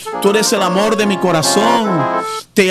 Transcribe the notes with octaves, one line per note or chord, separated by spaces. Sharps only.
A4
F3 A#3 D4 G#4
A4
A#4
C5
F3 A#3 D4 C#5
C3 F3 G#3 C#4 F4
C#5
C3 F3 G#3 C#4 F4 C5
B4
F3 G#3 C4 E4 A4
G#4
A4